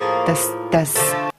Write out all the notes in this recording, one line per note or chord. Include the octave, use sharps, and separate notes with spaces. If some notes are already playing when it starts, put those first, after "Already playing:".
Already playing: A2 F3 A#3 G#4
D3 F3 A3 A4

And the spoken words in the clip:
dass das